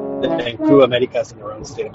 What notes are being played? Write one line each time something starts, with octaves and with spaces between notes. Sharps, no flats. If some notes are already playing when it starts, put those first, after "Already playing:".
Already playing: F#2 C#3 G#3
E3 E4
D#4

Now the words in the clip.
than Cruz Americas in their own stadium.